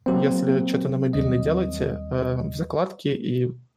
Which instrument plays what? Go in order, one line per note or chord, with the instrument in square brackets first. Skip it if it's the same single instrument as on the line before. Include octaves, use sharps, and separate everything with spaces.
[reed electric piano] F#3 C4 [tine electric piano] A#3 G4
[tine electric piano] D#2 G3 D#5